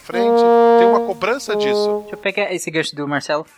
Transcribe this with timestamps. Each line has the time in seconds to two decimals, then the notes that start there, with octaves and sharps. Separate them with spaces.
0.15 A#3
1.49 G#3